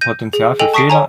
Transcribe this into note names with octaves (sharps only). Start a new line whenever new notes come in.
G6 A#6 D#7
G#4
A4 D#5 G5 G#5 F7 F#7
A5 C#6 D#6 B6 C7 D7
C#5 G#5 A#5